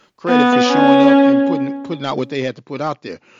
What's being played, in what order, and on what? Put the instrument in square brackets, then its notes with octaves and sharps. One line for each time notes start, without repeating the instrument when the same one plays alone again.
[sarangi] B3
C#4